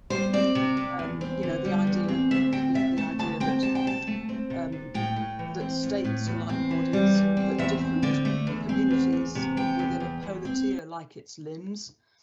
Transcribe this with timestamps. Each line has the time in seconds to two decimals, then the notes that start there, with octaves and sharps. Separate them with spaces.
0.10 G3 C5
0.33 C4 D5
0.55 C3
0.77 C3
0.99 E2
1.21 C4
1.43 D3
1.65 G3
1.87 E2
2.08 C4
2.31 D2 E5
2.52 C4 G5
2.74 C3 E5
2.97 A3 A5
3.19 D2 A5
3.40 C4 G5
3.62 C3 A5
3.75 G5
3.85 C3 A5
4.07 A3
4.29 C4
4.50 C3
4.72 C3
4.94 A2 G5
5.16 A2
5.39 E3
5.61 C4
5.83 A2
6.05 A2
6.27 E2
6.49 C4
6.71 E3
6.93 G3
7.15 E2
7.37 C4
7.58 E2 E5
7.81 C4
8.02 D3 D5
8.25 A3
8.47 E2
8.69 C4
8.91 E2
9.12 E2
9.35 C3
9.57 E3 G5
9.79 E2
10.00 E2
10.23 E2
10.45 C4